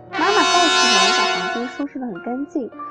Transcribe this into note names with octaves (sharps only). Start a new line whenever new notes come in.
A3 F4 F#4